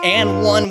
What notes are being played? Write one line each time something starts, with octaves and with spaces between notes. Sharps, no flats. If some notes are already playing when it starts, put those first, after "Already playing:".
Already playing: F4
G2